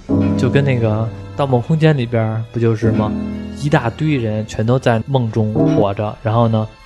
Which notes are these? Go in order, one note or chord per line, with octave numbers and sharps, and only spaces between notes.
G2 E3 G#3 C#4
E2 B2 G#3 C#4 E4
D#3 G3 C#4 E4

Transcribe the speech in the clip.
就跟那个《盗梦空间》里边不就是吗？一大堆人全都在梦中活着，然后呢，